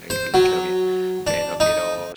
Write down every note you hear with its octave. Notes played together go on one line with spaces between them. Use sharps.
C5
F#3
D4
D#4